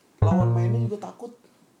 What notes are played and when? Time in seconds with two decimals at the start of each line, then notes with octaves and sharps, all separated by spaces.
0.22 G#2
0.31 F#3
0.40 A#2